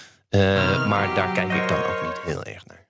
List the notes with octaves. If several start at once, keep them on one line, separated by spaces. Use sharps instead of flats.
C3 D#3 B3 F6
F#3 G4
A#4 C5 C#5 D#5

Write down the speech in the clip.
Uh, maar daar kijk ik dan ook niet heel erg naar.